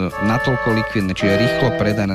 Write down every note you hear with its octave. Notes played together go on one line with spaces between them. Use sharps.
A4 C#5 D5
E3 F3 G4 D#5 G5